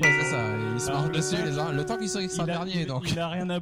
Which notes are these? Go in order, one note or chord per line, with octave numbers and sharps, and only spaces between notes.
D3 F#4 A#4 B6